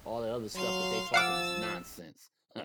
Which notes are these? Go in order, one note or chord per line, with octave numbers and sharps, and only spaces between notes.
F#3 F5 C6
F3 F5 F#5 D6 E6 A6